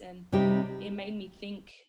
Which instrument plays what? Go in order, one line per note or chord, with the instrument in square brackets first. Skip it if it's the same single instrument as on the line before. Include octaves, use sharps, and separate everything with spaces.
[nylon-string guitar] C3 G3 C4 D#4 G4